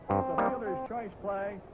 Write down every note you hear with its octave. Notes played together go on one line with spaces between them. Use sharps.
G2 C4
G3 A#3 D#4
C4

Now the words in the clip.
It's a fielder's choice play.